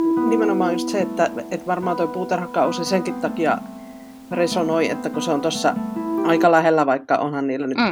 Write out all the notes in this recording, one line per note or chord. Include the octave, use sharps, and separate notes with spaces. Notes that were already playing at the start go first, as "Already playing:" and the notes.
Already playing: E4
B3
A3
B3
B3
B3
C4
A3
A3
B3
A3
B3
C4
B3
A3
A3
E4
G4